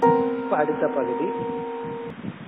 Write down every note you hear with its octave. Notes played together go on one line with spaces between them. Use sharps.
B3 C4 A#4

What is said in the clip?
இப்ப அடுத்த பகுதி